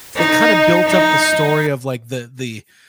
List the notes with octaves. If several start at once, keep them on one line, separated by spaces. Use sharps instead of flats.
D#4
D#4